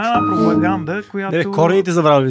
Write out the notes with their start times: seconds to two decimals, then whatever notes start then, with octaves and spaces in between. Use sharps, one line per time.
0.14 G#2 D#6
0.35 E3 A3 D#4
0.54 G#2